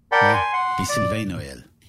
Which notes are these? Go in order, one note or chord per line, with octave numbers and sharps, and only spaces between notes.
A#4 D5 F#5 G5 A5 B5
G#5 C6
F#5 C6
D5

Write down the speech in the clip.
Oui. et Sylvain Noël.